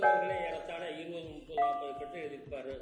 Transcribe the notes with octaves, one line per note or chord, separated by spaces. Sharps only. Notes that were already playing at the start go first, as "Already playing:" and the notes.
A#4 C#5 D5 F#5 G#5
F5 D6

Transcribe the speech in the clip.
அவர்களே ஏறத்தாழ இருபது முப்பது நாற்பது கட்டுரை எழுதியிருப்பார்